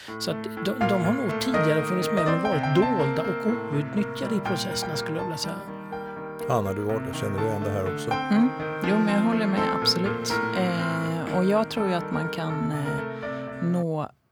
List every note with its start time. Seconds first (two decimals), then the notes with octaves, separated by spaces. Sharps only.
0.08 A2
0.31 A3
0.57 A2
0.81 A#2 F5
1.05 A#2
1.29 A3
1.54 D#3 D#5
1.78 A#3
2.02 D#3
2.17 D#5
2.26 C4 D5
2.45 G5
2.52 C3
2.63 G5
2.75 C4
2.82 A5
2.99 A#3
3.24 A#3
3.48 A2
3.73 C3
3.97 A#3
4.22 G3
4.45 A#2 G5
4.70 A#3
4.83 G5
4.94 A#3
5.19 D#3 A5
5.44 G3
5.67 D#3
5.91 A#3 G5
6.16 D#3
6.40 A#3
6.65 A#3
6.89 C3
7.13 D#3
7.38 D3 A5
7.62 A3
7.86 D3
8.11 C4 G5
8.36 D#3
8.60 D#3
8.84 F3
9.08 C4
9.32 A3
9.57 C4 A4
9.82 A#2
10.05 A#2
10.30 A2 A#4
10.55 C4
10.79 C4
11.03 A#3
11.28 D#3
11.52 A#3
11.76 G3 A4
12.00 D#3
12.13 A#4
12.25 D#3
12.50 C3 A4
12.73 C3
12.85 A#4
12.98 A3
13.23 C3 D5
13.47 C3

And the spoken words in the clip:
Så att de, de har nog tidigare funnits med men varit dolda och outnyttjade i processerna skulle jag vilja säga. Hanna, du känner du igen det här också? Mm. Jo, men jag håller med absolut. Eh, och jag tror ju att man kan eh, nå